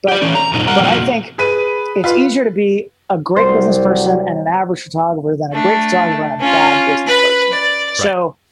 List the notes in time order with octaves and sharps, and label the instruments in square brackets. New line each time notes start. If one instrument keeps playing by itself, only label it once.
[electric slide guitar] G4 D5
E3 C#4
A#5
F#2 A#2 D#4
G3 A#4 F#5 A#5
F2 A#2 A#3 F#4
[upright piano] G#4 B4 D#7
F4 B4
[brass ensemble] C2 F#3 G3 [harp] C5
[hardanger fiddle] A3 D4
C#4 F4
B4 B5
D5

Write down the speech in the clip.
But but I think it's easier to be a great business person and an average photographer than a great photographer and a bad business person. So